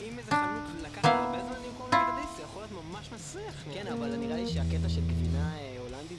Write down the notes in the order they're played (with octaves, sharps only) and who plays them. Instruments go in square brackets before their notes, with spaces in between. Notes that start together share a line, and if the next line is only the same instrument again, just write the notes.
[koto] D4
A#3 B3 E4 F5
E4 F4
[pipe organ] A#3
E2